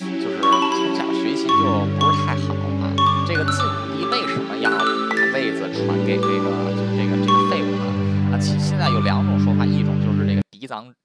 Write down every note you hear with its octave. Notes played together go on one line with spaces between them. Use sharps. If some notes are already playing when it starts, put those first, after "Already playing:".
Already playing: F#3 C#4 E4 G4
C#6
B5
A5
B5
G2 D3 G3 C#4 C#6
C#6
C#6
D6
F#6
E6
E3 A3 C#4 G4 D6
D6
E6
F#6
E6
D6
E6
B6
A6
A2 G3 D4 G4 B4
D6
C#6
G2 D3 G3
D6